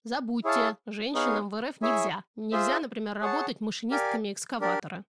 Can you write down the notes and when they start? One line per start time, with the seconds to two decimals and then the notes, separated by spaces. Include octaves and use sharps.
0.44 E4 G#4 C#5 F5 A5
1.14 B3 D#4 G#4 C#5 F5
1.83 E4 G#4 C#5 E5 G#5
2.52 F4 G#4 C5 E5
3.21 G#4 C#5 F#5 A5
3.91 G4 A#4 D5 F5 G#5
4.60 D4 G4 A#4 D5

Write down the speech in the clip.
Забудьте, женщинам в РФ нельзя. Нельзя, например, работать машинистками экскаватора.